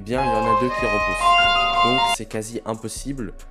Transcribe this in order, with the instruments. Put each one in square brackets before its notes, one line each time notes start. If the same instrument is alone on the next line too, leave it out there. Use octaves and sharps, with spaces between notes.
[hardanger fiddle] C5 [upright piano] G#5
[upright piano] C6
[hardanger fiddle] D#5
[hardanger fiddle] F5 [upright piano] C6
[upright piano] F6
D#6
[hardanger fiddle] F5 [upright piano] C6
[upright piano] A#5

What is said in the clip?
bien il y en a deux qui repoussent donc c'est quasi impossible